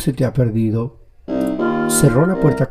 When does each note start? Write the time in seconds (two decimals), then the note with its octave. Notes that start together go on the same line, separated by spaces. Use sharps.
1.28 C2 D#4
1.59 D#2 F4
2.33 C2 A#4